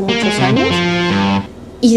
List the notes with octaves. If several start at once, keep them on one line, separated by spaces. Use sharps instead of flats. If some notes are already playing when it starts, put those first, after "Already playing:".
A#3
G#3
C3
C4
F3
G2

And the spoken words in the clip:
muchos años y